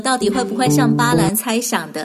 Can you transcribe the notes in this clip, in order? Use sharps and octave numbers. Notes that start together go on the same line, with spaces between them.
G3
D3
E3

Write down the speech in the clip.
到底会不会像巴兰猜想的？